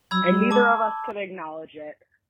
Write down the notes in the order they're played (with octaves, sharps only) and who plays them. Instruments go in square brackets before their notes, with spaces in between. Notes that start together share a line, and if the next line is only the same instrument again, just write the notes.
[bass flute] F#3 [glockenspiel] B5 E6 G#6
[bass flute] F#3
G3
[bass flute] G#3 [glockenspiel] A5 D6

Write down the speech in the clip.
and neither of us could acknowledge it.